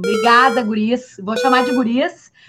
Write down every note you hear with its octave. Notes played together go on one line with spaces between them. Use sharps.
A#4
A4
A#4
B4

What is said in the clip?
Obrigada, Guris. Vou chamar de Guris.